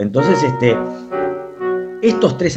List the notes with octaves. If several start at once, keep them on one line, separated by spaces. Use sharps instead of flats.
A#2 F#3 A#4
B2 F#3
F#2 D3 F#3 G4
B2 F#3 F#4
F#2 C#3 F#3